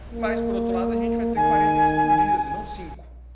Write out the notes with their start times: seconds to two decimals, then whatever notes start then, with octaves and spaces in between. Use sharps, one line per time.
0.11 A#3
1.36 D#3 G#5